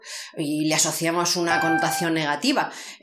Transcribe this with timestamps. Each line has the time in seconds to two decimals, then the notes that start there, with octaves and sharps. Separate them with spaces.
1.50 G5